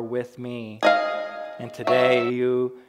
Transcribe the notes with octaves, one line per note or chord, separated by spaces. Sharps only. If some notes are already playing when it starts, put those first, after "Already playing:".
G#4 D#5 F5
F#3 E5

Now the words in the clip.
with me. And today you